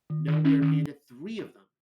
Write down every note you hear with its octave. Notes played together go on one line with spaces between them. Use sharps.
D#3
D#3
C#4
D#3